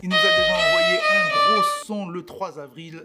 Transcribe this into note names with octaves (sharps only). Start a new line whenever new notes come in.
D#5
E5
D#5
D5